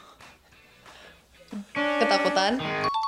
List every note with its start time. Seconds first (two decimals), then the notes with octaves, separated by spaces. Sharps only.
1.76 C#4 D4
2.60 D#3 G#3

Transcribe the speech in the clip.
ketakutan.